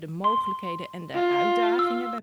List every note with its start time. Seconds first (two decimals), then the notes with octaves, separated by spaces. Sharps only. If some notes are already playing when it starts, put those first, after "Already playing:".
0.24 C6
1.15 F4
1.79 E6